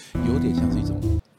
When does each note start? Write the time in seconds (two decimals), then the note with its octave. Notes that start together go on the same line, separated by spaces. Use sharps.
0.15 E1 F2 E3 B3
0.57 E1 E2 C4
0.69 G1 C2 D4
1.02 D#2 G#2 E4